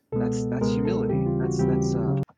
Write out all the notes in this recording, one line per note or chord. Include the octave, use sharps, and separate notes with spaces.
C#2 B2 G#3 B3 A4
C#2 B2 G#3 B3 A#4
A4
D#2 C#3 E3 G3 C4 G4
F4
F#4
D#2 C#3 E3 G3 C4 G4
C#3 F#3